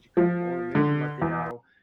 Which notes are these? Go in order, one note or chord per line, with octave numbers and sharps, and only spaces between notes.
F3
D3
E2